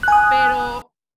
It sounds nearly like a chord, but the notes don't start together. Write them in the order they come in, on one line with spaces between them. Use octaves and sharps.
F#6 G#5 D#6